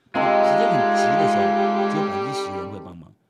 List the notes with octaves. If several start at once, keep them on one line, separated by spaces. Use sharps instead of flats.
G3 G#3 C4 D#4 F4 A4